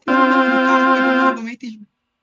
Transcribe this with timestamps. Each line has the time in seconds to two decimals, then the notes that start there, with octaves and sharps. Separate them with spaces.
0.08 C4 F4